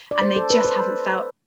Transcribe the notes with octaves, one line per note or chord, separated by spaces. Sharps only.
D5
C5
A4
B4
C5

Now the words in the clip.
and they just haven't felt